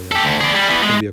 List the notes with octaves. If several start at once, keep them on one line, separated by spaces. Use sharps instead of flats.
G4 A4
D2
G#4 D5
G3
E3 B3
G#3